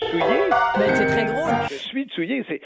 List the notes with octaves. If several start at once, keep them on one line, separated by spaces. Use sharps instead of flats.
A4
G4 B4 C#5 E5
F5 F#5 A#5 C#6 D6 F#6
G4 C5
C3 D#3 G6 C#7
G1 A#3 F5 G5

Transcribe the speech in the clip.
souillé. Ben, c'est très drôle. Je suis souillé.